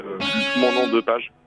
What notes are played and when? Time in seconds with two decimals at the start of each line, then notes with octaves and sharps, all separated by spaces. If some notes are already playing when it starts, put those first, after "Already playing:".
0.21 C#4